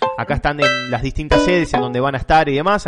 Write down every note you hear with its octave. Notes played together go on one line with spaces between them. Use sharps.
C5 A5
D5 E6 G6 B6
D4 B4 D5 D#5
B3 G#4